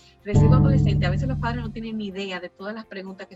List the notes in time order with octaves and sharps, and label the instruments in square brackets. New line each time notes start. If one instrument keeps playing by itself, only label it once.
[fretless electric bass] D#1 G#2 D3